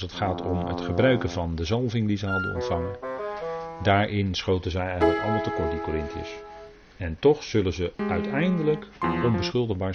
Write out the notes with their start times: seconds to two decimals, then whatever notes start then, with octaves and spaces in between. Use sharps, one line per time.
0.14 F2
2.27 F6
2.55 B2
3.02 C3
3.18 G#3
3.40 E3
3.86 G3
5.01 E4 G#4
7.99 G#3 G4
9.02 E2 F3 C6
9.34 F3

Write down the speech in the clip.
het gaat om het gebruiken van de zalving die ze hadden ontvangen. Daarin schoten zij eigenlijk allemaal tekort, die Corinthiërs. En toch zullen ze uiteindelijk onbeschuldigbaar